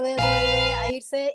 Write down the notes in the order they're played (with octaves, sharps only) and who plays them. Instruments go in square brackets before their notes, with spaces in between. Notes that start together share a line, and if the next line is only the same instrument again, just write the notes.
[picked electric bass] A#1 [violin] B4 [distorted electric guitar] F5 [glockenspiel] G#5 A#5